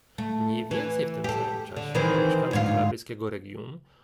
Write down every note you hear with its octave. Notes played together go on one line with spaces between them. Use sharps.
A3
E3
G4 A4
D3
D#3 E3 C4
D2 G#2 F4